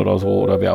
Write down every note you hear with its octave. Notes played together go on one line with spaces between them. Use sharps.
B4
B4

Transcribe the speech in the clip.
oder so oder wer